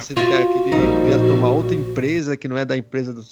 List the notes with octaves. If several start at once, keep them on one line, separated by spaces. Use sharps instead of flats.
F4 F#4
A#1 F3 G3 D#4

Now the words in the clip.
sendo que é aquele criado por uma outra empresa que não é da empresa do.